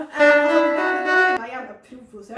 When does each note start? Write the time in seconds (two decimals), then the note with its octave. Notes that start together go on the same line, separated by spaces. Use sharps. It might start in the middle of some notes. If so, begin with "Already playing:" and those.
0.19 D4
0.49 E4
0.77 F#4
1.06 F#4